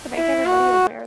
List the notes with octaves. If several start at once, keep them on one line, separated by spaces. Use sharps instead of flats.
E4
F#4